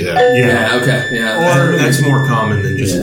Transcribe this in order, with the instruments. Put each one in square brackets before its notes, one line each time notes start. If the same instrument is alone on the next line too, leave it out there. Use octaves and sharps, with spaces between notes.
[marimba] B4 F#5 [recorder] A6